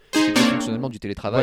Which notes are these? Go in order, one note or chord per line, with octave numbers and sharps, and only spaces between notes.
D#4 G#4 C5
A#3 C4 D4 C#5 D5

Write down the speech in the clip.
C'est déjà fonctionnellement du télétravail.